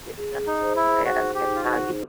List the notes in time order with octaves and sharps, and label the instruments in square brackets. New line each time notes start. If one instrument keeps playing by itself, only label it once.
[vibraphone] G#4
[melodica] D#4
[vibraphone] C5
[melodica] E4
[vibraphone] D#4 [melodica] F#4
[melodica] G4
[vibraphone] D#4
[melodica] F4
F#4